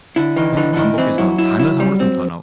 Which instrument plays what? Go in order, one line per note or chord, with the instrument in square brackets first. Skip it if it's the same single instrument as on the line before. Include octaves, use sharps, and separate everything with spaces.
[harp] D3 [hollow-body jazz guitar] E4
[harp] D#3 [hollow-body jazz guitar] E3
[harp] D3 [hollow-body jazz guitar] E3
[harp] D3 D#3 [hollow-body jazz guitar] E4
[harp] E3 [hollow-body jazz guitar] C4
[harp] F#3 [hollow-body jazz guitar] E4
[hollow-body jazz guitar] E4
E4
G3
C4